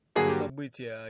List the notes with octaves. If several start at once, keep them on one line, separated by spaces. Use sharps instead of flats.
G2 D3 F#3 A#3 G#4
G4